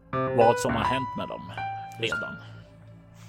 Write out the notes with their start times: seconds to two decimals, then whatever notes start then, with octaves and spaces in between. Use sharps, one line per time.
0.13 C3
0.27 C3
0.41 B4
0.69 C#2
0.85 B5
1.57 G5
2.12 F6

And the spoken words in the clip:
vad som har hänt med dem redan.